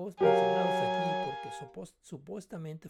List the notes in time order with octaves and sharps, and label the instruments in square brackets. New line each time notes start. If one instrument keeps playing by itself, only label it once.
[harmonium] F#3 [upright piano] G4 A#4 F5 [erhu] G#5